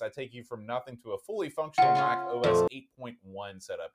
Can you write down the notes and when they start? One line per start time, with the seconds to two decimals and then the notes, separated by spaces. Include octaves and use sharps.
1.78 C#3 F4 F#5
1.95 C#4 F4 C6
2.44 F2 A#2 A3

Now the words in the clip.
I take you from nothing to a fully functional Mac OS 8.1 setup.